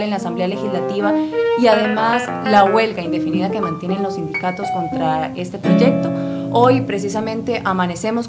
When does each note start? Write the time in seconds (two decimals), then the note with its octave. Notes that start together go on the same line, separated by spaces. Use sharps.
0.16 A#3
0.50 C3
0.98 D#4
1.33 A#4
1.72 A#3
1.84 B3
1.98 D2
2.13 B3
2.28 F2
2.46 C4
2.66 F#3
3.05 D#4
3.33 F#3
3.50 A4
3.63 D6
3.89 G4
4.34 C#7
4.63 F#5
4.92 C4
5.64 F3 G#3 C#4 E4 D5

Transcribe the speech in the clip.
en la Asamblea Legislativa y además la huelga indefinida que mantienen los sindicatos contra este proyecto. Hoy precisamente amanecemos